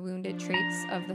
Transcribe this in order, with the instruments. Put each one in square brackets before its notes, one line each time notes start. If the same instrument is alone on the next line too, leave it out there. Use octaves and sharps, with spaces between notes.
[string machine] F3 D4
[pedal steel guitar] A#5